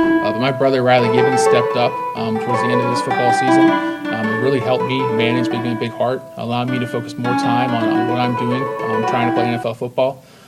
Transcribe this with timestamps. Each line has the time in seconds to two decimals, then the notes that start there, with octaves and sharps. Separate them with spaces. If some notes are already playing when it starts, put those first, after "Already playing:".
Already playing: E4
0.98 B4
1.03 A4
1.17 G4
1.32 A4
1.46 A4 C#5
1.59 B4
1.70 A4
1.81 B4
2.16 A4
2.35 G4
2.49 B4
2.54 A4 C#5
2.73 B4
2.82 C#4
2.92 D4
3.10 G4
3.30 G4
3.48 E4
3.61 E4
3.68 D4
4.05 D4
4.23 A4 C#5
4.61 A4
4.80 B4
4.99 A4
5.09 D4
5.17 E4
5.31 E4
5.36 D4
5.51 F#4
5.55 E4
6.68 D4
7.24 C#4
7.43 C#4
7.68 D4
7.80 E4
7.95 F#4
8.09 B4
8.24 B4
8.37 A4
8.51 A4 C#5
8.66 B4
8.79 A4 C#5
8.93 B4
9.03 F#4
9.07 G4
9.21 E4
9.36 F#4